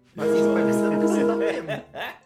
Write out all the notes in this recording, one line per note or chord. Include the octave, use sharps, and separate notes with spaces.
G#3 E4 A#4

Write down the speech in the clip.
Mas Eu assim, vai precisar, precisar mesmo.